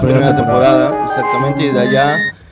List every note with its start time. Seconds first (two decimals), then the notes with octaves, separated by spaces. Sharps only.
0.02 D3
0.23 F#5
0.47 D5
0.66 D#4
0.91 G#4
1.10 G5
1.23 C6
1.39 C#3
1.54 C#3
1.72 G#3
1.86 A6
2.08 A#6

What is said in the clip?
primera temporada. exactamente. Y de allá,